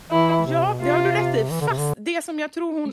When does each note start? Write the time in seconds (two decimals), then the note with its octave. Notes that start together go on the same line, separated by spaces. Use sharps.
0.10 E3 E4
0.45 C3
0.68 B2
0.81 C3 F4
1.51 E3
1.61 D3
1.69 C3
1.78 D3